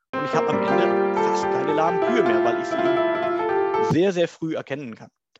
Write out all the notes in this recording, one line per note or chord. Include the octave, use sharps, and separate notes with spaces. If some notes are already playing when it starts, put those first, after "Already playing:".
C4
A#3
G3
G4
F4
G4
A4
G4
A4
G4
E4
F4
F4
F4
E4
F4
E4
E4
E4
F4
A4
G4
A4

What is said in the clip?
Und ich habe am Ende fast keine lahmen Kühe mehr, weil ich sie eben sehr, sehr früh erkennen kann.